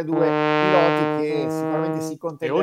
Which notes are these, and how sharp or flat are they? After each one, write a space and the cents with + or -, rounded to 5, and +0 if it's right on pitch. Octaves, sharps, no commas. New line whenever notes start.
D#3 -45
D#3 +30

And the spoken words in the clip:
i due piloti che sicuramente si contenderanno.